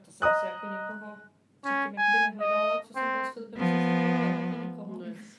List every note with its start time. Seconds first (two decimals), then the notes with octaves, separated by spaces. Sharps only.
0.22 D#5 A#5 D#6 F#6
1.65 C#4
1.98 G#5
2.40 D#5
2.96 C4
3.57 F3 B3